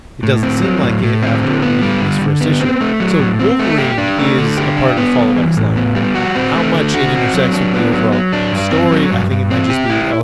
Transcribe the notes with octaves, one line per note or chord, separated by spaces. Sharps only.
A2
C4
F#3
A2
A2
C4
D3
B3
G3
D3
D3
B3
C4
A3
F#3
A2
C4
A3
G4
D4
A3
D3
G4
D4
B3
G3
E3
A2
B3
G3
F#4
C4
A3
D3
F#4
C4
F#3
D4
B3
F#3
F#3
D4
G2
C4
F#3
G2
G2
C4
G4
E4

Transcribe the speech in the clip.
It doesn't seem like it after reading this first issue. So Wolverine is a part of the Fall of X line. How much it intersects with the overall story, I think it might just be, oh